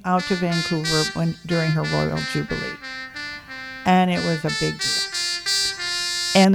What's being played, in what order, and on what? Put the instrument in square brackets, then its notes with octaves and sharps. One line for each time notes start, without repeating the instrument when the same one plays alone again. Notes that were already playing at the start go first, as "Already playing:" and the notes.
[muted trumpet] D4
F4
G4
F4
D4
C4
D4
C4
D4
C4
D4
A4
G4
F4
G4
F4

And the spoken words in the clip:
out to Vancouver when during her royal jubilee, and it was a big deal. And